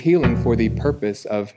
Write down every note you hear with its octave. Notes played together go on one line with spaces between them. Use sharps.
D2 A#2 F3 F#3